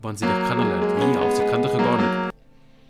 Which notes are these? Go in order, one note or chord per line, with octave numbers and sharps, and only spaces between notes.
F#3 A#3
G#3
F#3
G#3
C#4
G#3 B3
G#3 B3
G#3 B3
F#3 A#3
F#3 A#3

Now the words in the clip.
wenn sie dich kennenlernt. Wie auch? Sie kennt dich ja gar nicht.